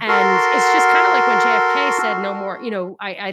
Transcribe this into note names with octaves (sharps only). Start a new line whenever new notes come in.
F#4 A4 A#4 C6